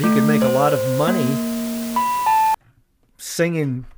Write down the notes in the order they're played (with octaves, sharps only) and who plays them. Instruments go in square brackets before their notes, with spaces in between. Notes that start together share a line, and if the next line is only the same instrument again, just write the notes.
[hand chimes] A3
C5
A#3
B5
A5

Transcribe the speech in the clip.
he could make a lot of money singing